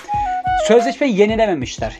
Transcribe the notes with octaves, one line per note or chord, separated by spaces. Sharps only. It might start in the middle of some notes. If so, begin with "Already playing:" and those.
G#5
F#5
F#5
D#5
F5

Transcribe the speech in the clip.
sözleşmeyi yenilememişler.